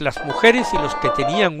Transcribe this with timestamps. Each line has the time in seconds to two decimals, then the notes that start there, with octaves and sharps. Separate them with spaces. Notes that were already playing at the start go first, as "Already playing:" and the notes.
0.17 G5
0.30 B4
0.46 G#4
0.58 A#5
0.76 D4
0.90 D4
1.04 D5
1.22 F5
1.33 C5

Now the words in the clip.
las mujeres y los que tenían